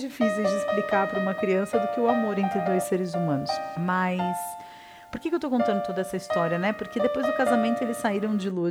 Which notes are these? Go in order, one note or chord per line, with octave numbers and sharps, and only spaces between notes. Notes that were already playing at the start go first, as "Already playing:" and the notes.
D#5
D5
D#5
D#5
D#5
D#5
D5 F5
D#5 G5
G5
F5
D#5
D5 F5
D5
D5 F5
D#5 G5
F5 A5
D5 F5
D#5
D5
D#5
D5 F5